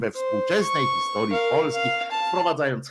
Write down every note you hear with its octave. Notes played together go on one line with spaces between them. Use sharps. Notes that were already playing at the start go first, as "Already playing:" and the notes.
C5
C#6
A#4 F5
F5
A5